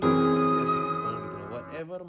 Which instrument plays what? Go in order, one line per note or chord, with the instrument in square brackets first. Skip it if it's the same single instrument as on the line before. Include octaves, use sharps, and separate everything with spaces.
[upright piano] F#2 E3 [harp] C4 A#4 G#5 [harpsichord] G#4 [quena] D#6